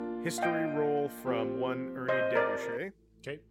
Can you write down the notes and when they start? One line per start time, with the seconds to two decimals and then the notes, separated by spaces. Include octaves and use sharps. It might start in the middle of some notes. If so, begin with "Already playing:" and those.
Already playing: A#3 D4 F4
0.38 F5
0.42 D#5 G5
1.25 F3 C4 G4
2.09 C5 D#5
2.36 A#4 D5